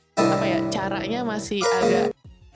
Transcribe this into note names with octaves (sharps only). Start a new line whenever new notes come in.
C2 A2 D3 D#3 G3 E4
A#4 B4 F5 D6
G#2 C#3 A#3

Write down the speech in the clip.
apa ya caranya masih agak